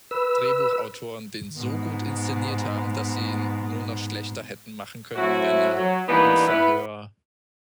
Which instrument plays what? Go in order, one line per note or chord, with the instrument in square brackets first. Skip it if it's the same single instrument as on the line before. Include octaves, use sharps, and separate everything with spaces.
[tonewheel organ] B4 E6
[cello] G#2 B2
[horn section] F#3 A3 C4 E4 F#4
F#3
E3 G3 A#3 B3 D4 D#4
B3 E4 B4